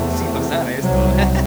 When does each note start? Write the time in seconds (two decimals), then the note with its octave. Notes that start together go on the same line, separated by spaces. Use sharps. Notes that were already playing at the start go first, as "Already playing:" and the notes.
Already playing: E2 C3 A3
0.82 C2 C3 F#3